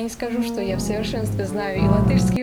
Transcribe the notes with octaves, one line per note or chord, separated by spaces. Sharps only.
A#3
F1 G#3
G#2
D3
F1 B1 A2 D3 E3 G3
F3 F#3